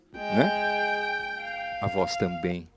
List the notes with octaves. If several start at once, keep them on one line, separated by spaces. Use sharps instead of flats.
G#3 G5
F5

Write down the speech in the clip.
né? A voz também.